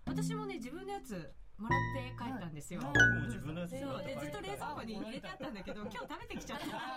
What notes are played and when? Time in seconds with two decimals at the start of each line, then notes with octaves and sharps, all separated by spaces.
0.07 E3 C4
1.69 A1 A#2 B5 A#6 B6
2.95 A#1 F#6 G#6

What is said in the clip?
私もね、自分のやつもらって帰ったんですよ。あ僕も自分のやつそう。で、ずっと冷蔵庫にあ入れてあったんだけど、 今日食べてきちゃった。